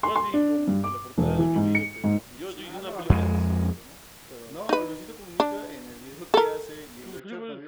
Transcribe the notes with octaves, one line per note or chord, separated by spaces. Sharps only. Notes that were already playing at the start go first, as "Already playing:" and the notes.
C6
C6
D4
G2
D6
E1
E3
G#2
C#7
G#2
F2 G#3
D#4 B4
D4
A4 A#4